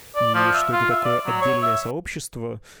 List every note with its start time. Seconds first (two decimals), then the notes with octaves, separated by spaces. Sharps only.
0.16 D5
0.35 F3
0.54 E5
0.72 F4
0.90 E5
1.05 D5
1.26 F#3
1.41 C#5
1.62 E5